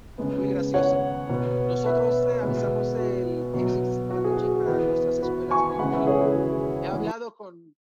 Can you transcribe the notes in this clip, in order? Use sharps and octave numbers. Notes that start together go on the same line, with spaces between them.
C#3 G#3 B3
C#5 F#5
B2 B3
B4 E5
B2 G#3 B3
F#4
B2 F#3 B3
F#4
G#4
F#4
E3 B3
F#4 B4
G#5 C#6
C#3 E3 G#3 F#5 B5
B4 E5
G#4 C#5
E4 G#4
F#4
E3 G#3 B3